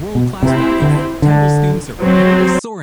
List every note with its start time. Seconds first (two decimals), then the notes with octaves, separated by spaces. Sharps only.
0.15 B2
0.42 C3 C4 E4 G4 C5
0.82 D3
1.22 D3
2.01 F#3 C4 F#4 C5